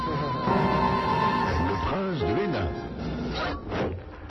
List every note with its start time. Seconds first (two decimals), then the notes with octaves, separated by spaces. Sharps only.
0.47 B1 G3 A5 A#5 C6
2.20 F4 G#4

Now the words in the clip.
Hans Dwinna.